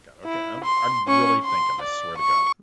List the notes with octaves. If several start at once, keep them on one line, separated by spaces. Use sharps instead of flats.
E4
C6
C#4 C#6
C6
D5
C#6